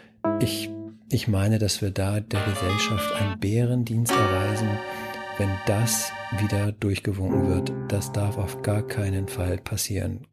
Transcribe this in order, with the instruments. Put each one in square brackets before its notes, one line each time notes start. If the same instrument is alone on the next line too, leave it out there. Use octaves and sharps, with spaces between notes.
[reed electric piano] G#2 E4
[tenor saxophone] D#3 [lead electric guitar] A3 D4
[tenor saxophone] C#3 [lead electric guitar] D5
[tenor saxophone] G#4
D4
[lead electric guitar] A3
[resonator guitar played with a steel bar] C#4 F#4 [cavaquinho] C#5 D6 [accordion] D5 G5 A#5
[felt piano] C#2 C3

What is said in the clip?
ich ich meine, dass wir da der Gesellschaft einen Bärendienst erweisen, wenn das wieder durchgewunken wird. Das darf auf gar keinen Fall passieren.